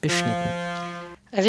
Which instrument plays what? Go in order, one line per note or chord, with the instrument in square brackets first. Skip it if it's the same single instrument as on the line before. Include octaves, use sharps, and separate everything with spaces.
[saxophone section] F3